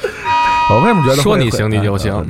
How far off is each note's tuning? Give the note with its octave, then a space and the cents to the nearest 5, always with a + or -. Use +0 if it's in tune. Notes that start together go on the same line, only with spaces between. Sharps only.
A#5 +45 D#6 +0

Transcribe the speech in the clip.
我为什么觉得说你行你就行？